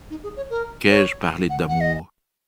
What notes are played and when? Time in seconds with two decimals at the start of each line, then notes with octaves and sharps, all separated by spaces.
0.10 D#4
0.23 G#4
0.36 C#5
0.50 A#4
0.90 C#5
1.50 F#5
1.69 F#5
1.81 D#5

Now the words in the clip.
Qu'ai-je parlé d'amour?